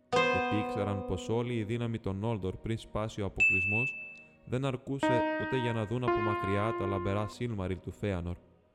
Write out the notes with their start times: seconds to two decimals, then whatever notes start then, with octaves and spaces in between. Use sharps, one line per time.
0.13 B3 C5
3.40 E7
5.03 D#4
6.08 F4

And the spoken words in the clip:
Γιατί ήξεραν πως όλη η δύναμη των Όλντορ πριν σπάσει ο αποκλεισμός δεν αρκούσε ούτε για να δουν από μακριά τα λαμπερά Σίλμαριλ του Φέανορ,